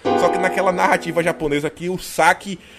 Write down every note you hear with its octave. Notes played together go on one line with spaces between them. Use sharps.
B3 D#4 F4 G4 G#4 B4